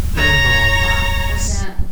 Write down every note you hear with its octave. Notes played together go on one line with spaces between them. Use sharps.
C#5 A#5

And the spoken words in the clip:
No mames. O sea,